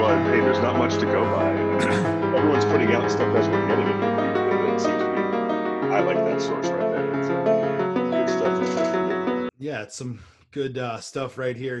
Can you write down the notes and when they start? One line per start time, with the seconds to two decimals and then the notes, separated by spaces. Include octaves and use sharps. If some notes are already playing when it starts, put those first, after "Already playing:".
Already playing: G2
0.09 E3
0.25 G#3
0.41 C4
0.57 G2
0.75 E3
0.91 G#3
1.07 C4
1.24 G2
1.40 E3
1.57 G#3
1.72 C4
1.89 G#2
2.05 E3
2.22 G3
2.38 G#2
2.55 G#2
2.70 E3
2.87 G3
3.04 G#2
3.20 G#2
3.36 E3
3.53 G3
3.70 G#2
3.86 G3
4.02 A#3
4.18 D#4
4.35 F#4
4.51 G3
4.68 A#3
4.84 D#4
5.01 F#4
5.17 G3
5.33 A#3
5.49 D#4
5.65 F#4
5.82 C#3
5.98 F3
6.15 A3
6.32 C#3
6.48 C#3
6.64 F3
6.80 A3
6.96 C#3
7.14 C#3
7.29 F3
7.46 A3
7.63 C#3
7.79 F#3
7.96 B3
8.12 E4
8.28 F#3
8.45 F#3
8.61 B3
8.77 E4
8.94 F#3
9.10 F#3
9.27 B3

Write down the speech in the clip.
Well, hey, there's not much to go by. I mean, everyone's putting out stuff as we're getting it here, but he that seems to be. I like that source right there. That's a good stuff right there for me. Yeah, it's some good uh, stuff right here.